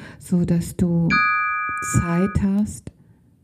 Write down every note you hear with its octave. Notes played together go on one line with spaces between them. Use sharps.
D#6 F#6 G#6 D7